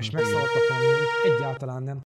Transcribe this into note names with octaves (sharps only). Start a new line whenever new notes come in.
A#4
A#4